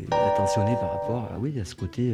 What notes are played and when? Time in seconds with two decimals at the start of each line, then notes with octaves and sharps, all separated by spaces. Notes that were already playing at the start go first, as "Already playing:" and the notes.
0.12 B4 D5 G5 A#5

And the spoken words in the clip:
attentionné par rapport à, oui, à ce côté.